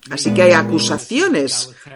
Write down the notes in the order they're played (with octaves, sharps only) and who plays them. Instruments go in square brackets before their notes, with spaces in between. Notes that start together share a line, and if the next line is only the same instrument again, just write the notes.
[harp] A#2 G#3 B3 B4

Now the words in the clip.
Así que hay acusaciones